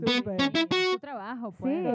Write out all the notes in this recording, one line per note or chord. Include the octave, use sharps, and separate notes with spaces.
B3
C#4
E4
F#4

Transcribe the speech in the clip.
súper. Sí, es tu trabajo, Sí, pues.